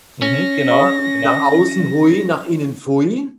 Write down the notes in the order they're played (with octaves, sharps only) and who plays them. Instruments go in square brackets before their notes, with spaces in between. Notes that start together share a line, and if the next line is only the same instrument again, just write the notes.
[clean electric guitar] C#4 [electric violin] A#6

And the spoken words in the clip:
Mhm, genau, ähm, genau, Nach außen hui, nach innen fui.